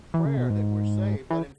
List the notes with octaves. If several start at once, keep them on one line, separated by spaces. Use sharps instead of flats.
E3
C#3
B2
G#2
E3